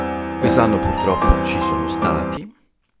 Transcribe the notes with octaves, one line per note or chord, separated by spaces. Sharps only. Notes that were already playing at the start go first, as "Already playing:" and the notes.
Already playing: E2 E3 G3 C4 E6
E2 E3 G3 C4
A5
A#5
C6
E2 E3 G3 C4 D6
C6
E2 E3 G3 C4 D6